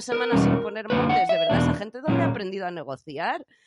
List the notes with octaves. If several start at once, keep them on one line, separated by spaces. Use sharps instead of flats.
A#4
E2 B2 G3 C#4
F#2 D3 A#3 B4
F#5
E5
E2 B2 A#3 D4
A#2 F#3 A#3 C#4